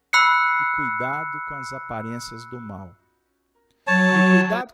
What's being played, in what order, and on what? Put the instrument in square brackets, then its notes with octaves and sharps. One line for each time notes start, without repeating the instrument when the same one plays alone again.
[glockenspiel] B5 E6 F#6 C7 C#7
[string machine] F#3 [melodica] C#5 A5